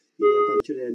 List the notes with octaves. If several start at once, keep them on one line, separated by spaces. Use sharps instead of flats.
G#4